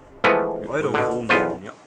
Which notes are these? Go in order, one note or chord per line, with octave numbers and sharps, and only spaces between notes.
E3 F3 G#3 A3 B3
B2 D3
B1 E2 B3 F4 C5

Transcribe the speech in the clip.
Euro. Euronen, ja.